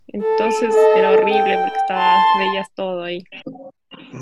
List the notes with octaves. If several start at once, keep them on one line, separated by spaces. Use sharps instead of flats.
A4
A4 D#5
G5
A5 C6